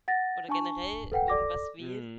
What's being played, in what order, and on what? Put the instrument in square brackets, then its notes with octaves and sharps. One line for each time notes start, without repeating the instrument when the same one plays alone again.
[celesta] F#5 A6 A#6
D4 G#5 A5 C#6
A4 B4 F#5 G5
A4 D5 D6 A#6